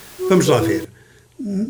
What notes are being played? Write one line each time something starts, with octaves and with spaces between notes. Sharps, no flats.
F#4
G4
B4
E4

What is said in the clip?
Vamos lá ver.